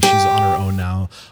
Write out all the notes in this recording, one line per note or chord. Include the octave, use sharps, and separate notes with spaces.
G4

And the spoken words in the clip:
She's on her own now,